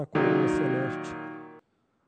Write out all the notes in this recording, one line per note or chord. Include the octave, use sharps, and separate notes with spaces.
A#2 D#3 F#3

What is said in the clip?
a coroa celeste.